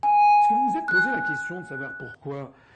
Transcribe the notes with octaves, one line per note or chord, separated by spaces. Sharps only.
G#5
F#6